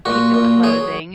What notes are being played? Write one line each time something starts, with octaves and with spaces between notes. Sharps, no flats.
A#2 F#4
A#2
F#3 G#4